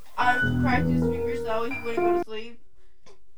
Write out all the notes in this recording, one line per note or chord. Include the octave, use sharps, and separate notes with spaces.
F#6
E1
E2
A#4
D7
F4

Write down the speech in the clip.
I cracked his fingers so he wouldn't go to sleep.